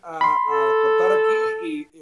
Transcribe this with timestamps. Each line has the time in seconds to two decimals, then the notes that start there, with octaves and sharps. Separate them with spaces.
0.21 B5 C6
0.46 A4